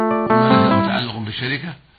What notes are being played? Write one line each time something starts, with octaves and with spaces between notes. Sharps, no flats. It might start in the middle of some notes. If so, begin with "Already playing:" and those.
Already playing: A3 F4
D5
A3
G3 C4
E4